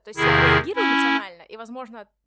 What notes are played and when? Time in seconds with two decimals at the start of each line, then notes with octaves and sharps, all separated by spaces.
0.17 E2 C3 D#3 E4 G#4
0.75 C#4 E4